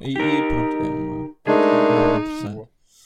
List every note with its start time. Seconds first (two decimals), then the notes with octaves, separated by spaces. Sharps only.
0.16 D#4 G4 A#4
1.47 G#3 A3 D4 D#4 G#4 A#4